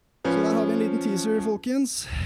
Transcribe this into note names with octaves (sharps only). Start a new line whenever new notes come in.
F3 C#4 B4